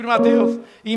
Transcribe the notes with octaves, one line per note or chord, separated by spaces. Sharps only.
A#3 C#4 A#4 C#5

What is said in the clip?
de Mateus, e